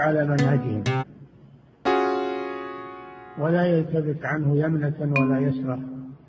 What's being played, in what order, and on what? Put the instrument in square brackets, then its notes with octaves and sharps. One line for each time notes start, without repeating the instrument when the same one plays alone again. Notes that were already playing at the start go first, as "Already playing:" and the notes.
[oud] B3
C3
[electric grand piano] C#4 F4 F#4 G#4
[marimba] C4